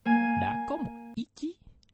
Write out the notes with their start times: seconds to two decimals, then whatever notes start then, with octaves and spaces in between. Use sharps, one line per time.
0.05 A#3 G#5